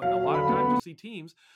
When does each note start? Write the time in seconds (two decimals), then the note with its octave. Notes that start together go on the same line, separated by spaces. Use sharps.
0.02 F#3 F5
0.25 D3
0.34 B5
0.49 B3